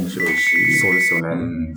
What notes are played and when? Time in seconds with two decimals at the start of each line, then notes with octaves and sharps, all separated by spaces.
0.20 B6
0.29 C#7
0.38 B6
0.47 C#7
0.56 B6
0.65 C#7
0.74 B6
0.83 C#7
0.92 B6
1.01 C#7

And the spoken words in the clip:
面白いし。そうですよね、うん。